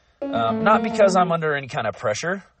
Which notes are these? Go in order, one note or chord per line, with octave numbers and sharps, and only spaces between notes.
C#4
A#3
A3
A3
A#3
A3
F#3